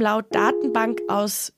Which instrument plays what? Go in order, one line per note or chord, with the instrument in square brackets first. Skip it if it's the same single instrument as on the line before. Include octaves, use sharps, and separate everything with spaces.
[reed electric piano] F4 G#4